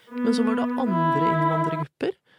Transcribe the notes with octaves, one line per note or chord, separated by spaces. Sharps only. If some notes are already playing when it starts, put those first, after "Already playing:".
B3
E4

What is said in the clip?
Men så var det andre innvandrergrupper